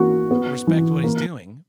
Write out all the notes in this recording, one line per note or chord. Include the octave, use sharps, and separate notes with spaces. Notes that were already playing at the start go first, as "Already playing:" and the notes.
Already playing: E3 A#3 F#4
B3
E3
A#3